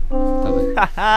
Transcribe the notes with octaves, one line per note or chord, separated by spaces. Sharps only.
C4 D4
C#4 E4 B4